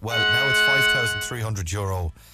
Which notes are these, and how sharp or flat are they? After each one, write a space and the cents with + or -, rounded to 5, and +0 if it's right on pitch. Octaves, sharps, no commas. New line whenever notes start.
G#3 +35 F#5 +0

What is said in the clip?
Well, now it's 5,300 euro.